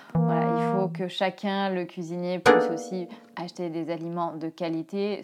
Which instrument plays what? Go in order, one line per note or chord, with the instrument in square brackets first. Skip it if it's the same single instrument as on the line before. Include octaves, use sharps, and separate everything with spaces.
[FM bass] E3 [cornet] A#3
[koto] A#3 B3 D4 D#4 G#4 A4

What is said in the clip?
Voilà, il faut que chacun, le cuisinier, puisse aussi acheter des aliments de qualité.